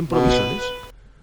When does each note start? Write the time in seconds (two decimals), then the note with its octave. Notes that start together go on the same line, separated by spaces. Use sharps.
0.09 B2
0.27 B4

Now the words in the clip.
en provisiones